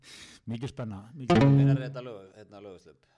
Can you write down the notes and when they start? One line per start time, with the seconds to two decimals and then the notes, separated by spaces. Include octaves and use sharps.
1.30 F3
1.35 A2
1.41 C#3